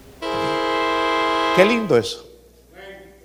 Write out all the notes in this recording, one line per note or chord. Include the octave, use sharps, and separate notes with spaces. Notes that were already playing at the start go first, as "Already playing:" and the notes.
E4 G#4 A#4 C5